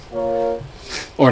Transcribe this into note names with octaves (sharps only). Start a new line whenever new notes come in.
A#3 F4 A#4 C#5